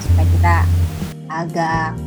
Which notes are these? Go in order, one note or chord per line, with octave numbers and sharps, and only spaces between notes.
F2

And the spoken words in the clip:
supaya kita agak